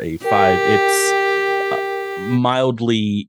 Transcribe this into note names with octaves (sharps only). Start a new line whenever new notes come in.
G4 A#4 G5